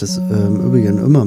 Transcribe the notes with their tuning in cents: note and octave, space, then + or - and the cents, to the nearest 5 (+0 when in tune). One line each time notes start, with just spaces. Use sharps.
F#3 -15